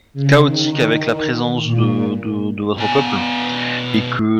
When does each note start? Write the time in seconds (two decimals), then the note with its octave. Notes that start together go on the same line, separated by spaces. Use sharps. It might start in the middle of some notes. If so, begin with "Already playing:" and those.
0.14 C#3
0.45 D#3
1.64 A#2
2.77 B2 G#5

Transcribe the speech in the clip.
chaotique avec la présence de, de, de votre peuple et que